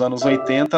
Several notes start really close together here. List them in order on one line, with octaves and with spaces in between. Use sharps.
E5 D5 G4